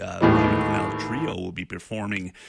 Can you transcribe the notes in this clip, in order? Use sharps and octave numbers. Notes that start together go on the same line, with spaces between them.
D#2 A2 E3 G#3